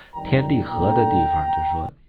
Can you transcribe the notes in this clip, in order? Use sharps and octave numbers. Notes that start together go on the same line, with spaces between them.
F2 D#3 G3 G5 A#5
A#2 A3 D4 G5 A#5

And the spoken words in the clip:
天地和的地方，就是说